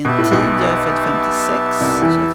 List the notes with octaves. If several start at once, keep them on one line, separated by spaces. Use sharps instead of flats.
B2 G4 B4 E5 A5
A2
B1 B2
C2 C3
E2 E3